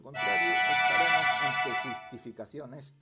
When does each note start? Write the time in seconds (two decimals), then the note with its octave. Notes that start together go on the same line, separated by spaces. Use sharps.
0.16 E5 F#5 A5 B5 D6